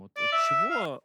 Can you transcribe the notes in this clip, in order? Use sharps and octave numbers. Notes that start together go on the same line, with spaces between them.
D5
E5
F5